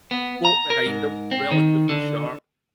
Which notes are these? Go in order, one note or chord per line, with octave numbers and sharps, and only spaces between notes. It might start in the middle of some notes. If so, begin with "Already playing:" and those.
B3
A#5
A#4
G#2
C4
D#3
D3